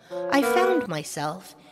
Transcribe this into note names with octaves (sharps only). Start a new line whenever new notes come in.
F3 C#5
A#3 B3 B4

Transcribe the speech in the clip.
I found myself